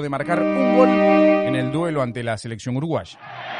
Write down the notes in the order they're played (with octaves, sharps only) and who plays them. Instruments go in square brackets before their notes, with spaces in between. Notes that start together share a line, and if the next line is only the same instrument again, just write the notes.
[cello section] G3 D#4 G4